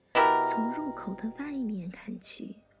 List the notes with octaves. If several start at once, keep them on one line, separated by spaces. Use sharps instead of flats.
B2 E4 G4 A#4